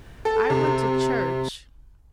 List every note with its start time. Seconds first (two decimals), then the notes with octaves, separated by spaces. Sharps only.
0.25 A4
0.50 C3